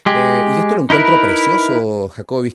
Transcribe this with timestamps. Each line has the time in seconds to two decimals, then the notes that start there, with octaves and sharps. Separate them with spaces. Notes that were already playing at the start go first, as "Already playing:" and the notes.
0.06 G#3 G4
0.90 D#4 E4 A#4 B4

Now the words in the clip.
Eh, y esto lo encuentro precioso, Jacobis.